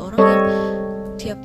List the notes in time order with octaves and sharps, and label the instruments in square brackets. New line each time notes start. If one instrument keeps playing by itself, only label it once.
[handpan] G3 C4 A4 C#5 D#5